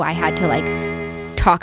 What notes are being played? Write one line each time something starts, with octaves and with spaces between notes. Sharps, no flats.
E2 G#4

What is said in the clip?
I had to like talk